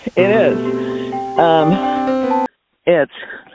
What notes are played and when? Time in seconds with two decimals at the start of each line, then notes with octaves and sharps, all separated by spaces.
0.18 B2 G4
0.34 B2
0.42 G4
0.49 A3
0.65 C4 G4
0.89 G4
1.12 G5
1.36 G4
1.60 D4 G5
1.72 C4
1.83 D4 G5
1.95 C4
2.07 C4 C5
2.23 B3
2.31 A5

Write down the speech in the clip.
it is. Um, it's